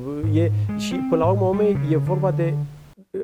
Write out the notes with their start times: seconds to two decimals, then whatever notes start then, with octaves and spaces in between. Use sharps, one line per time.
0.23 G#2
0.69 G#3
0.92 C4
1.24 A2
1.53 G3
1.75 C#3
2.07 D3